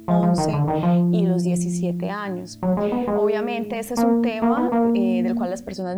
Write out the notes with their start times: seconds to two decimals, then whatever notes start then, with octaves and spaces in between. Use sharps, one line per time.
0.08 F3
0.23 F3
0.38 D#3
0.53 D3
0.68 D#3
0.83 F3
2.63 F#3
2.77 G#3
2.92 B3
3.07 G#3
3.97 A#3
4.42 A#3
4.57 B3
4.72 A#3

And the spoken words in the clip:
11 y los 17 años. Obviamente este es un tema eh, del cual las personas